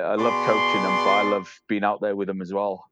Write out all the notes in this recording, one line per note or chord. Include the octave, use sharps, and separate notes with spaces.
B2 G#4 D5 C6